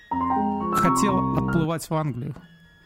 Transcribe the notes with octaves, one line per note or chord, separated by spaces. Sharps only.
F2 A#5
C6
G5 A#5
G#3
F3 C#6
E6
C3 A#5 C#6
C6
C2 A#5 C#6
C2
F6